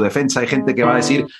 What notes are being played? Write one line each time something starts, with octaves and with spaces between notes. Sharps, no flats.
G#3
D3 B3 E4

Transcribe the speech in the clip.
defensa, hay gente que va a decir